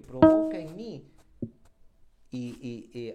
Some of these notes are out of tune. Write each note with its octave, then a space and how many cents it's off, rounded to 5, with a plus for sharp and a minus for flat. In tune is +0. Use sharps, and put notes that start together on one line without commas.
D#4 +30